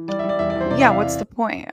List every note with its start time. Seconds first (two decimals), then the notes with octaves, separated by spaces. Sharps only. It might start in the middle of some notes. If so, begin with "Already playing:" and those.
Already playing: E3
0.08 G3 D5
0.19 G3 E5
0.29 D5
0.39 E2 E5
0.50 D5
0.55 E2
0.61 C5
0.70 C3 D5
0.80 E5
0.86 E3
0.91 F5